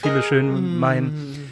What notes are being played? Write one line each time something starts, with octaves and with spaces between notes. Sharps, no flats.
G#4 A#4 D#5 F#5